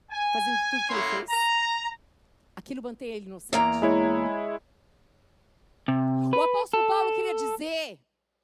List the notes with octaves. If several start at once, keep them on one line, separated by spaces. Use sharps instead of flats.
G#5
A2 F#3 A#3 C#4 E4 C6
A#5
E2 A#3 A#5
G#3 E4 C#5
C3
B4
A4